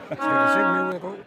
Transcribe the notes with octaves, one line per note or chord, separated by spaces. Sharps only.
C#4 D#4